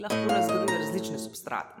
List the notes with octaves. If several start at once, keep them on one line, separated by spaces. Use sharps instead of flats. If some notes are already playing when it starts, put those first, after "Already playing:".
A2 A3 D#5
F5
D#5
A#5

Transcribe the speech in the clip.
lahko razgrajujejo različne substrate.